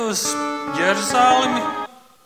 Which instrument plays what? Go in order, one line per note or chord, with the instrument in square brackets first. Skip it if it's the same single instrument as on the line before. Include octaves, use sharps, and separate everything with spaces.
[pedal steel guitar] D4 [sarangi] A4
[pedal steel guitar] C#4
[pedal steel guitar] C#4 [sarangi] G#4
[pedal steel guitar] D#4
D4
D#4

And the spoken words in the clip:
uz Jeruzalemi